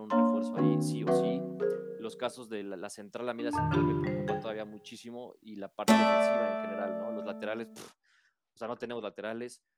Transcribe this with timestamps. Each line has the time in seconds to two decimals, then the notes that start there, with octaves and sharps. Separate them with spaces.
0.10 A#3 D4 C#5 A#5 C6
0.56 D#3 E3 A#3 C4 D4 F#4
1.07 F#3 C4 F#4 B4 E5 F#5
1.60 G#4 A#4 C5
3.39 D4
3.53 F2 A#2 D#3
3.71 C#3 F3 D4 F4 G4 B5
4.04 G3 C5
4.28 G#4 G5
5.88 A3 D5 E5